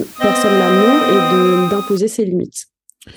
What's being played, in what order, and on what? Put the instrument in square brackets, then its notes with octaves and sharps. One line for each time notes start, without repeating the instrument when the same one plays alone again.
[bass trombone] B3 [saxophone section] C4 [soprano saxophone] D#5 [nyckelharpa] D#6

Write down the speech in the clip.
personne-là non et de d'imposer ses limites.